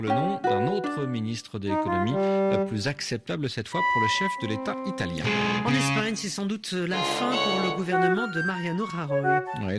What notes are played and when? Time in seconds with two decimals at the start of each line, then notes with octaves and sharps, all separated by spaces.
0.07 C#4 G4
0.44 F#4 B4
0.84 D4
1.68 D#4
1.86 F4
2.11 G3
3.75 B5
4.40 C4
5.24 B1 G#3 G#4
5.68 C#3
6.92 C#2 D3 F4 G#4
7.30 C#5 F#5
7.90 F#4
8.16 F6
8.35 G6
8.53 A#5
8.80 C#6
9.08 C#5
9.23 F#4
9.46 A5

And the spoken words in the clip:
le nom d'un autre ministre de l'économie plus acceptable cette fois pour le chef de l'État italien. En Espagne, c'est sans doute la fin pour le gouvernement de Mariano Rajoy. Oui,